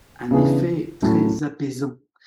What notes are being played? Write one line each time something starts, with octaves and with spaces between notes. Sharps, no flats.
C#3 E3 B3 D4 G#4
A2 F#3 A3 C#4 E4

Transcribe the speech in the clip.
un effet très apaisant.